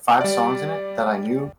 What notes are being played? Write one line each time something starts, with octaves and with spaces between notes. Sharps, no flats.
G3 D5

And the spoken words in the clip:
five songs in it that I knew